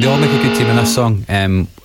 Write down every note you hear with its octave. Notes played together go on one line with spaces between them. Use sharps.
A#3 G#4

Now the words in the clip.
They all make a good team in this song, um,